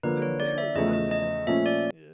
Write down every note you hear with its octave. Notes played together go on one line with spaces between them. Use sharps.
D3 F3 A#3 B4
C#5
D5
E5
E2 C#3 F3 A3 D#5
D#5
D#5
A#2 F3 A3 C#4 E5
D5